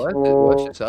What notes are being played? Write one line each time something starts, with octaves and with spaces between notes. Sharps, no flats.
C#3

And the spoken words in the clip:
Ouais, c'est ouais, ça